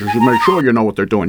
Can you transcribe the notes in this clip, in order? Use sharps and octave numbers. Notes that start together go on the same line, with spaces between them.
G#5
A#5
A#5
D#6
C6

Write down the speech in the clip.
You should make sure you know what they're doing.